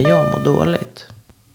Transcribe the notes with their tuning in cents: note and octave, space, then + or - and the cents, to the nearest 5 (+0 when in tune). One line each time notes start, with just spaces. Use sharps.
D5 +30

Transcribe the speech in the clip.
jag mår dåligt.